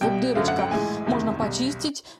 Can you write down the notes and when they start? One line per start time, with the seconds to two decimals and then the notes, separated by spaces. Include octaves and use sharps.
0.01 C2 B2 G3 G5
0.35 G#1 F#2 D3 F#3 A3 F5
0.48 F#5
0.59 G5
0.71 A#1 A2 E3 G#3 G#5
1.06 F#1 E2 C3 D#3
1.41 B1 B2 G3